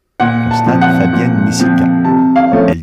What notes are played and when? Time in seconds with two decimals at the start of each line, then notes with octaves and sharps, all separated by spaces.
0.20 A#2 F#5
0.51 A5
0.66 F3 C4
0.81 F#5
1.13 A#2
1.59 F3 C4
2.05 C3 A5
2.36 F5
2.52 F3 A3 C#4